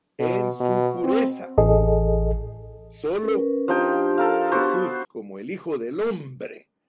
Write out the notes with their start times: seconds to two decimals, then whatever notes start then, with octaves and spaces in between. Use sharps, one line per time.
0.19 B2
0.60 B2
1.04 C4
1.58 A1 G#4 A4 D#5
3.23 C#4 A#4 B4
3.68 F3 D4 D#4 G4 G5
4.18 A4 A#4 F5
4.51 B3 F#4 C5